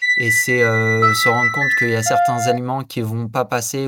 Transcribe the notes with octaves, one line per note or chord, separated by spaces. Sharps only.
B6
E6
A6
F5